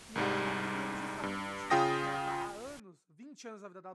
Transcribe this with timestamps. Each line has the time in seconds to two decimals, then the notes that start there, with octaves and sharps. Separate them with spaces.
0.15 C2 G#2 G3
1.23 G2
1.70 C#3 F4 G5 D#6 A#6